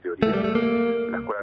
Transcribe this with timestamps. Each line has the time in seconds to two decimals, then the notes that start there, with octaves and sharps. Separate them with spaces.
0.23 A3
0.33 G3
0.44 A3
0.55 A#3